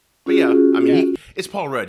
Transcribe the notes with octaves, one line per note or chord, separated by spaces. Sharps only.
C#4 F4 F#4 G#4